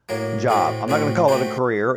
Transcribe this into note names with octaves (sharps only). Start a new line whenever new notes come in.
A2 F#3 A#3
A2 A3 C4 F#4
A2 A3 C4 F#4
A3 C4 F#4 C5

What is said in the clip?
job. I'm not going to call it a career.